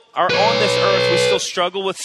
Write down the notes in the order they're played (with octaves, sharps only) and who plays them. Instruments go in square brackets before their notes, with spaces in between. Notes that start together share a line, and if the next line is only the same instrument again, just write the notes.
[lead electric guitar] B4 C#5